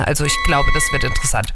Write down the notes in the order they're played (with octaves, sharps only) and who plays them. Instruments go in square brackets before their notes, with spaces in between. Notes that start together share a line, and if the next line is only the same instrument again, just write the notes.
[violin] C#6 B6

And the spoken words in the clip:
Also ich glaube, das wird interessant.